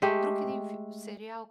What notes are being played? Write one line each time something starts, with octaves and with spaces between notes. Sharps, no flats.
G#3 A3 G4